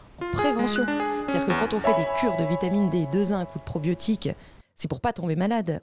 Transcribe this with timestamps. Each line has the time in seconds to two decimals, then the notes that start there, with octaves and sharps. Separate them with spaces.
0.21 F4
0.39 G#4
0.59 G#3
0.76 F#6
0.88 D4
1.00 G#4
1.28 C#4
1.50 E2
1.84 C#5 E5 G#5 B5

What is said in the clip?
en prévention. C'est-à-dire que quand on fait des cures de vitamine D, de zinc ou de probiotiques, c'est pour pas tomber malade.